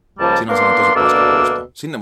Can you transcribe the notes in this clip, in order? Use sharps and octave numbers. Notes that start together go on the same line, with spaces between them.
C#2 F3 G3 A#3 A5
A#3 B3 D4 C6
D2 B2 A#3 D4 D5 E6